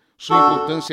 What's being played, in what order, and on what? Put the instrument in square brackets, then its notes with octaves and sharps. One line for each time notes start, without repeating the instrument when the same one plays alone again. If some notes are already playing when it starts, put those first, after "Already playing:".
[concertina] D4 F#4 A4